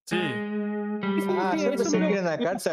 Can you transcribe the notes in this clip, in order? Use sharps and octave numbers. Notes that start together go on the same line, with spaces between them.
G#3
G3
F#3